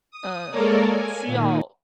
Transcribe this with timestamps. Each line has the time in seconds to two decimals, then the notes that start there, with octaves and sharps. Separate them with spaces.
0.11 D#6
0.50 G#3 A#3 A4 A#4 C#5 D5
0.87 G#5
1.26 A#2 D#3